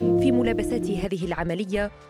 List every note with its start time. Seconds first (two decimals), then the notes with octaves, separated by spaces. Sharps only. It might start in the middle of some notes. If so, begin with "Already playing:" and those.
Already playing: G#2 F3 A#3 D#4 F4
0.82 F#4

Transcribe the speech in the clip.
في ملابسات هذه العملية